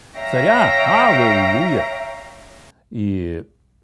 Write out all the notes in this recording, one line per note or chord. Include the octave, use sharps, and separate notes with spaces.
C#5 E5 F5 G5 A#5 A#6